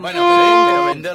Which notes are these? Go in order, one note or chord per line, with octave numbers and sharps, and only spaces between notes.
F4